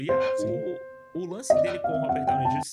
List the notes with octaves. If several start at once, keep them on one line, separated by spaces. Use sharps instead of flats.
C5
D#5
D5
F5
E5
F#5
G5
A5